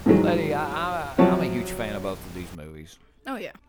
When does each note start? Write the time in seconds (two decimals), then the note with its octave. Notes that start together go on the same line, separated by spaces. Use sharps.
0.06 G#2 D#3 E3 F#3 G#3
1.18 C3 F3 F#3 C#5 F#5 A5